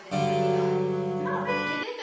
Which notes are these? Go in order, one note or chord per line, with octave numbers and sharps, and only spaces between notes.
G2 D3 F#3
D4 B4